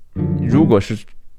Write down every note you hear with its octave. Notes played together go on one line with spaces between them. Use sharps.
F#2 D3 F3
A2 E3 G3